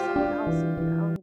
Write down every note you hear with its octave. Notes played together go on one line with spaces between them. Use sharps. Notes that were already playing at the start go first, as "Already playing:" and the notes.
Already playing: F4 G4 C5
D4 G4
E3
E3